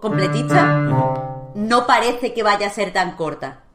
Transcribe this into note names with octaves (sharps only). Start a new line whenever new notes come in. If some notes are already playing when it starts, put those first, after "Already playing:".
D3
D3
C3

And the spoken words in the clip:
completista, no parece que vaya a ser tan corta.